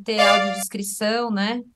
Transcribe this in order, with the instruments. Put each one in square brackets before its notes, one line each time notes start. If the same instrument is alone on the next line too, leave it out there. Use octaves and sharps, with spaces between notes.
[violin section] D5 F5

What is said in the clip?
ter audiodescrição, né?